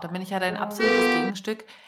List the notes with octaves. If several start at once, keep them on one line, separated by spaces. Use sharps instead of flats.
G#3
B3 F4 G4 A4 A#4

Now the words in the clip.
da bin ich ja dein absolutes Gegenstück.